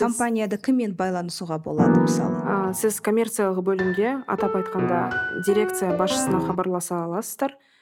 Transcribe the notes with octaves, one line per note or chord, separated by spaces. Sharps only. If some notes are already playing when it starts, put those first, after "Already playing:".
D3 E3 F#3 A#3 B3
A6
A4
B2
F#6
F#4
D4
C4
E2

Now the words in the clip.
компанияда кіммен байланысуға болады мысалы? Ә, сіз коммерциялық бөлімге атап айтқанда дирекция басшысына хабарласа аласыздар.